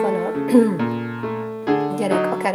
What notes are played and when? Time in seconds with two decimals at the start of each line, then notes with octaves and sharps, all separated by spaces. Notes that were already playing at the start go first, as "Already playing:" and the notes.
Already playing: F3 A3 A4
0.35 C#3
0.79 A#2
1.23 A3
1.67 D3 G#4
2.11 F#3 D#4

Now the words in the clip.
van a gyerek, akár